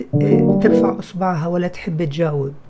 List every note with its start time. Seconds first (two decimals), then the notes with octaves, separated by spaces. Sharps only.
0.13 D3
0.31 F#3 A#3
0.48 G3
0.66 A#3 E4 B4